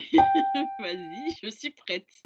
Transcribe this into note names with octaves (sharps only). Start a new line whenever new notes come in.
G5